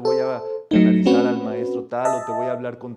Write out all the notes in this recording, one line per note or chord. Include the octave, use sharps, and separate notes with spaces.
A4 C5
F#3 A3 D#4
A3 C4 C#4 F#4 B4
D#5 E5 A5